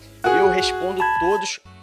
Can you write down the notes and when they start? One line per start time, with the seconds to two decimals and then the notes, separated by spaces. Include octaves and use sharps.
0.24 F#4 G#4 F#6
1.00 A5 B5 G#6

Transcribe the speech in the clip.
Eu respondo todos